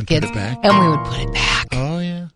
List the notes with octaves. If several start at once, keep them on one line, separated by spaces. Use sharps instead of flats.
A#3
A#2 E3 A#4 C6 C#6
D1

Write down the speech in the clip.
And put kids, it back? and we would put it back, Oh yeah.